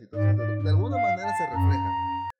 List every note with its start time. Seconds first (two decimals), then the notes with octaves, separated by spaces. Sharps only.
0.15 G#2 D5
0.37 D5
0.61 G2
0.92 F5
1.23 A5
1.55 F#2 A#5